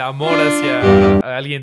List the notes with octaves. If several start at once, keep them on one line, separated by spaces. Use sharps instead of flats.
D4 F4
E2 G2 G4